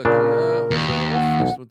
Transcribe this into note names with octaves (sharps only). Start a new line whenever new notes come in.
A#2 C#3 D4 A#4
D#2
F#5
B1